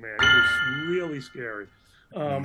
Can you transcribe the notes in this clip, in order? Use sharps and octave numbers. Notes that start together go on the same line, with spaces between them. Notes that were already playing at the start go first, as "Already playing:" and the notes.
F6 A6 C7 F#7